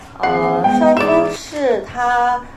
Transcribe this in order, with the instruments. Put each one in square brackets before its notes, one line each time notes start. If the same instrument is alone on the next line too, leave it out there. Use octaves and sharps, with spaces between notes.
[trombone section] D#2 C4 [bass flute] G#4 [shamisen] F#5 [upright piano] C7
[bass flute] G#3 [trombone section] B3 [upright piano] G5
[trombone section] G#2 E3 D#4 [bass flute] G#4 [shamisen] D5 E5 [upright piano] E7